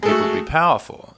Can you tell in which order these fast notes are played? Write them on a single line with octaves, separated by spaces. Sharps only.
G#3 A4 A3 F#4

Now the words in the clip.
people be powerful.